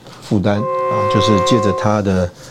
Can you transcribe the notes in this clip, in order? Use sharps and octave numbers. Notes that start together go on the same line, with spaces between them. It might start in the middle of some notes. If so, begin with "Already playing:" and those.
F#4 C5